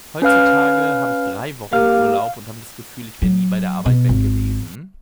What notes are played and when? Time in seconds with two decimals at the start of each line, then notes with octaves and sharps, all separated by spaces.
0.22 C#4 B4 F5 F6
1.73 A#3 G4 F5 F6
3.22 F#3
3.86 B2
4.09 G#1